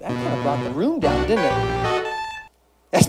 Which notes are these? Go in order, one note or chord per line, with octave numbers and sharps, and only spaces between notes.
B2
C2 D4 F#4
B4 C#5 G5
A#1 G4
F#4 A4 D#5
A5